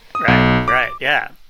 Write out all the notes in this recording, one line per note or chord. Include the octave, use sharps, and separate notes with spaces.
D#6
B1
D6